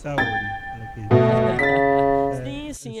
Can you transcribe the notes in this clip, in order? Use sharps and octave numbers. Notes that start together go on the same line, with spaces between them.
G5 G#6 A6
B2 A3 F#4
C#3 A6 B6